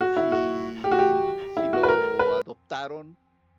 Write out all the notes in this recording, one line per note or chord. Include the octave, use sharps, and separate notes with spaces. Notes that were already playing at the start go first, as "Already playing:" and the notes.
F#4
E4
F#4
G4
F#4
G4
E4
F#4
B4
A#4
B4